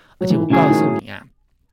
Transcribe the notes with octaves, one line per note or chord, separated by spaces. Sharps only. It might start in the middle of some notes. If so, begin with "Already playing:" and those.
F#3
E3
D#3
A2 C#3 F#3 C#4 G#4
D#3